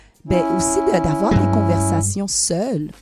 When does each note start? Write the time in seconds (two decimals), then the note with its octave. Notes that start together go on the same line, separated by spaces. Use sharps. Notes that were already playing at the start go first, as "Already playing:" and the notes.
0.29 C#4 E4
1.31 G2 F#3 G#3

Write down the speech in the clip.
Ben aussi de- d'avoir des conversations seules.